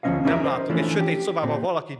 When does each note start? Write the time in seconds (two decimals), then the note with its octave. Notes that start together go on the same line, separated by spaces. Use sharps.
0.03 D2 F3 C4 C#4 D#5 F5
0.25 C#4 D#4 E4 G#4 A#4 E5
0.45 C5 D#5
0.69 E3 F3 A3 C#4 D4
1.01 G4
1.43 A#2 C4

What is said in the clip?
nem látunk. Egy sötét szobában valaki